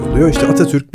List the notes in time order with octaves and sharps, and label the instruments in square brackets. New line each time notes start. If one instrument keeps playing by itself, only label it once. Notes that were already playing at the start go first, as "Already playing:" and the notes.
Already playing: [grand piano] C3 D#3 A#3
[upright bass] C4
C4
C#4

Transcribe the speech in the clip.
oluyor. İşte Atatürk